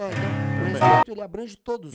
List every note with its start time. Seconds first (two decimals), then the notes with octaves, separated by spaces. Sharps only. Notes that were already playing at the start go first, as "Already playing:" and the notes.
0.12 G#2 C#3
0.81 C3 F#3 D#4 E4 D#5